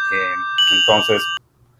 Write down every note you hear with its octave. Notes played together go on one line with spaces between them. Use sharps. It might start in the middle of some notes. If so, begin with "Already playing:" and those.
Already playing: D6 G6
F#7
F7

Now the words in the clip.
Eh, entonces,